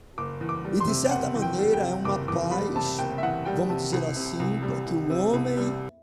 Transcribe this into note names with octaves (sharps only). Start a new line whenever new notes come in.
F#1 D6
E2
D6
G3
C6
C3
G5
F#1 F#5
E2
G5
G3
G5
C3
F#1 D6
E2 D6
G3 B5
C3 A5
F#1 G5
E5
E2 F#5
G3 G5
C3 A5
C2
C3
C2
G3
C2
C3
C2
G3